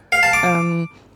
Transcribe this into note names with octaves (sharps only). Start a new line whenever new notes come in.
F5
A5
D6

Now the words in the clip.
Ähm,